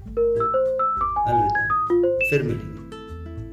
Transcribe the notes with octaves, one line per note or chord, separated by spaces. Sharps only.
A#4
E6
C5
E6
D6
G#5
G#5
G#6
D#6
F4
C5
E7